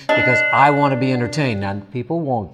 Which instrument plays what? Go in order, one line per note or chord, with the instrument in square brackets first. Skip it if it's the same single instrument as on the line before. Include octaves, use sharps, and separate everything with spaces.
[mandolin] D4 [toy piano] D#5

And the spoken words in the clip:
because I want to be entertained. Now, people won't